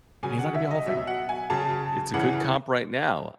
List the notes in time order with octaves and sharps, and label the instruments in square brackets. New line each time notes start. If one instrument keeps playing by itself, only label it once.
[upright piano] C#3 F#3 G#5
F#5
E5
D#5
B2 F#3 E5
F#5
G#5
C#3 F#3 A5
C#3 E3 F#5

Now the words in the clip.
and he's not going to be a Hall of Famer. It's a good comp right now.